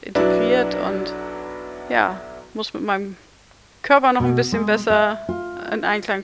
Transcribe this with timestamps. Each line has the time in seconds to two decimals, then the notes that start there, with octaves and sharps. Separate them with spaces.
0.15 B1 F#3 D4 E4 B4
4.20 B2
4.52 G#3
4.90 E5
5.29 F4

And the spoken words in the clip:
integriert und ja, muss mit meinem Körper noch ein bisschen besser in Einklang